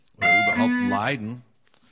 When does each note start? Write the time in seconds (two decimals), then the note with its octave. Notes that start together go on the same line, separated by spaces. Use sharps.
0.22 F5
0.56 B3